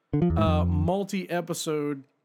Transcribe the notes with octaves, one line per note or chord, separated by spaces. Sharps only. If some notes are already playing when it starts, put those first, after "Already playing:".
D3
F3
E2
G#2
F2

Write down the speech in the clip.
uh, multi episode